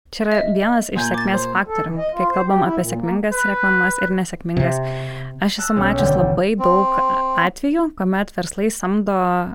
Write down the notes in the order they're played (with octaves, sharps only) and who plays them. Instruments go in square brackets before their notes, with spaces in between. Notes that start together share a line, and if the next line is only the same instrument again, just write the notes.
[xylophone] D#5 E5
[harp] A#2 G#5 G6
[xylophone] D6 A6
[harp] C5
[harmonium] A4
E3
D#5
F4
C5
G4
E4
A#2
A#3
[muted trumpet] B4
[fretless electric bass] C3
[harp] A5 E6 F#6 A#6
B1 A3 C#4 G6
D#1 D2 D3 G5
[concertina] C4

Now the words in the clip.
Čia yra vienas iš sėkmės faktorių, kai kalbam apie sėkmingas reklamas ir nesėkmingas. Aš esu mačius labai daug atvejų, kuomet verslai samdo